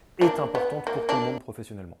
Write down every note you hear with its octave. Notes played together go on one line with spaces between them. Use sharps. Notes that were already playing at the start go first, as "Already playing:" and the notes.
A#3 D4
B3
A#3
A#3 D4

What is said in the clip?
est importante pour tout le monde professionnellement.